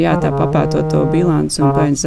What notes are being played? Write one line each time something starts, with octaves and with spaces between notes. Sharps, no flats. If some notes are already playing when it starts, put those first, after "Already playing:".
F3
D#3
C#3
D#3
C#3
C#3